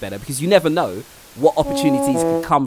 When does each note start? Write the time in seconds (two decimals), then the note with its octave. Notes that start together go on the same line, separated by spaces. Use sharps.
1.65 C#4
2.14 E3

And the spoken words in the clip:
better because you never know what opportunities could come